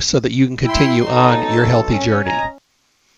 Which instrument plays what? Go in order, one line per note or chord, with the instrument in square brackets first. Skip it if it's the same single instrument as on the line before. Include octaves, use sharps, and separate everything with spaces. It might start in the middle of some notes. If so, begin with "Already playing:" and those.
[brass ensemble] E4 [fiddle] G5 C6
[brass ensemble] B1 A4 [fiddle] D#4
[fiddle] A5
C#4
[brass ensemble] D#5 G#5 A#5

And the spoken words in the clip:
so that you can continue on your healthy journey.